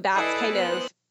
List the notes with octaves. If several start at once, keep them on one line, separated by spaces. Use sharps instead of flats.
E4 G#4 A4 B4 D5 D#5
B3 C5 F#6